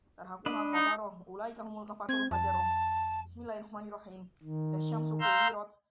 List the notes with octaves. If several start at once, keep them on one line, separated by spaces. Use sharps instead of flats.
D4 D#5 B5
D#4
C4 G#6
F2 A5
D#3
F5 A#5 C6 E6 F6 G6